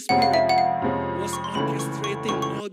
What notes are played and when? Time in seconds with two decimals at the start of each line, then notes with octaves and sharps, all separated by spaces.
0.09 F2 C3 F3 G#3 C#4 F#5
0.22 F5
0.34 E5
0.49 F#5
0.58 F5
0.82 F2 C3 F3 G#3 C#4
1.33 C#6
1.44 C6
1.55 C#2 C#3 E3 A3 B5
1.79 C#6
2.04 C#6
2.29 C#2 C#3 E3 A3 C#6
2.42 C#6